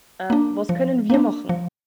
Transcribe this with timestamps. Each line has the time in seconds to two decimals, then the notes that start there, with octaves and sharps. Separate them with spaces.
0.30 A#3 D4
0.69 F3
1.10 A#3 D4
1.49 F3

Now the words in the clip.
Äh, was können wir machen?